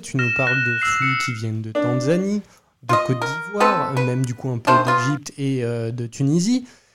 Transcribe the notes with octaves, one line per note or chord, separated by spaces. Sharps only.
F6 A#6 E7
F#6 A#6
E6 C7
C#7
D4
F4 D#5
A#4
B3 C4 A4 B4
B4
D#3 A3 D4 C5
B3 F4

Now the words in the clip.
Tu nous parles de flux qui viennent de Tanzanie, de Côte d'Ivoire, même du coup un peu d'Égypte et euh, de Tunisie.